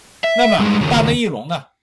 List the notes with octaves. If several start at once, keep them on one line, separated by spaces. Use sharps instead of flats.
E5
G2 G#3
D#2 C#3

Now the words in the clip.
那么大内义隆呢，